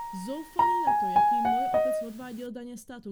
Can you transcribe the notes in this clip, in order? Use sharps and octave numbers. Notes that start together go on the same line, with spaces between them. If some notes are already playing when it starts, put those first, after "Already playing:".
Already playing: A#5
A#5
G#5
G#5
F#5
D#5